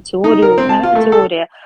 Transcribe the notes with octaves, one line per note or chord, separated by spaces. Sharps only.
D#4
A#4
C4
A5
F4
A3
A4